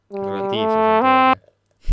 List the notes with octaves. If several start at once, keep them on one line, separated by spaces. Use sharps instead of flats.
G3
A3
C4